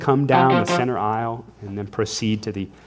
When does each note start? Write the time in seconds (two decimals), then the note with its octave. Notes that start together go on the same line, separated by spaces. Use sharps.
0.34 F3
0.51 F3
0.69 F3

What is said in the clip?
come down the center aisle and then proceed to the